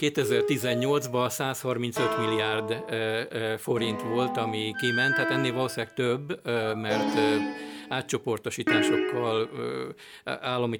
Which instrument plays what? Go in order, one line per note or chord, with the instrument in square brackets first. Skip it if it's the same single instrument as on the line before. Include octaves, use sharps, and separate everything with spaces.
[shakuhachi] G#4
D#5
[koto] A3 E4 F4
[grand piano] G#3 [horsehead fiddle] B3
[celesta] G5
[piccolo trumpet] G6
E4
[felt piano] F5 D#6
[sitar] C#3 D#4 [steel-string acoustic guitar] A3 [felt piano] C5
[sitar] B3 [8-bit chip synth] D4
[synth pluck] D#4 F#4 G#4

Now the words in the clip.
2018-ban 135 milliárd forint volt, ami kiment, hát ennél valószínűleg több, mert átcsoportosításokkal, állami